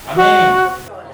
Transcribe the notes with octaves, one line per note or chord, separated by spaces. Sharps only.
F#4